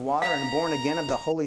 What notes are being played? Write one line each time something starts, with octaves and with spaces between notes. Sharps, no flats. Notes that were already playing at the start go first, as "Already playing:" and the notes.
F5 A#5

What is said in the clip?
water and born again of the Holy